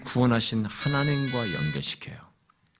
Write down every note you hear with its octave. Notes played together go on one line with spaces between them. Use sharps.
C#5
B4